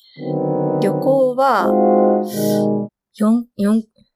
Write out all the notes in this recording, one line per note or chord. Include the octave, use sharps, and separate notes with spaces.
D3 D#3 F#3 B3 C4
G#3 C4 D#4 F4 F#4
B2 D#3 G3 G#3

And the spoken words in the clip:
旅行は、4、4、